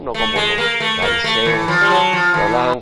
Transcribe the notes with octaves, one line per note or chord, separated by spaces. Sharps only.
A3
G#3
A#3
A3
A#3
A3
E3
F3
G3
F#3
F3
E3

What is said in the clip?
no como los fariseos que hablaban